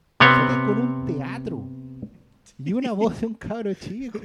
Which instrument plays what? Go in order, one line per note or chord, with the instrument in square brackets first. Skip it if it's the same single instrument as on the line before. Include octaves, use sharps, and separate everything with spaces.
[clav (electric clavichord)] C3 B3 C4 C#5